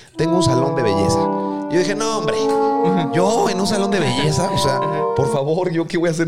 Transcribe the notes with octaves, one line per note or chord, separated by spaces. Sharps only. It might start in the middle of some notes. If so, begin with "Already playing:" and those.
E4
E3
G3
D4
D4
D3
A3
C#4
A#3
A#3
F3
F3
G3
G3
F4
A#4
A3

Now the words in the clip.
Tengo un salón de belleza. Yo dije, no, hombre, yo en un salón de belleza, o sea, por favor, yo qué voy a hacer